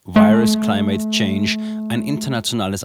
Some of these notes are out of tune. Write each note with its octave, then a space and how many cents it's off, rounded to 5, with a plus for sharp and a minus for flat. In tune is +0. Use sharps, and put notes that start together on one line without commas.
A3 -30